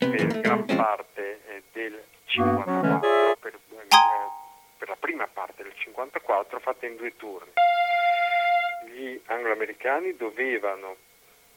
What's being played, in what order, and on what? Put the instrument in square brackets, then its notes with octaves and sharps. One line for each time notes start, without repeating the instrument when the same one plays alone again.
[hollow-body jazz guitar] C3 B3
F#2 A#2 D#3 E3
A3 A#3
B2 G#3 A3
B2 F3 G#3 C4 C#4
[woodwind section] G2 A#3 B3 F#4
F#3 B3 C#4 F#4
D3 E3 F#3 G#3 A3 C#4
F4 G#4 C#5 D5 E5
[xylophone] G5 G#5 A#5 C6 D#6 G#6
[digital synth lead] F5